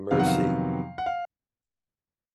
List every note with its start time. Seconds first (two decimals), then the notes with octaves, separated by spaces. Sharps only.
0.11 F2 C3 D#3 F#3 B3 F5
0.20 F#5
0.27 F5
0.98 F#5
1.06 F5